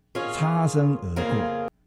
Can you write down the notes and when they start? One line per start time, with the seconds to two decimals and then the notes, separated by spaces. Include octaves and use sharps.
0.15 D#3 C#4 F4 G#4
1.16 F2 C#3 A#3 F4 G#4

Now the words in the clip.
擦身而过，